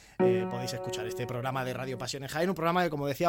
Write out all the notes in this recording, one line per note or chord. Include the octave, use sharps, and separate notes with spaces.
F#3